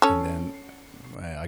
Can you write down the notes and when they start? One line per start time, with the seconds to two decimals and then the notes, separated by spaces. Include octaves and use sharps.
0.02 C#4 A4